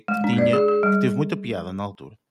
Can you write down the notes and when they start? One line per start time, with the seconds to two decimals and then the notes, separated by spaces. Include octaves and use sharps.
0.08 G#3
0.24 D4
0.38 D5
0.53 G#4
0.68 G#4
0.83 G3